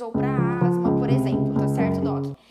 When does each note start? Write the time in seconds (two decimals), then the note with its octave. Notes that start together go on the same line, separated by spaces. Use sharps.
0.14 C#2
0.38 F3
0.61 F3
0.85 C#2
1.08 C3
1.32 C#2
1.56 C#2
1.79 F#2
2.02 C#3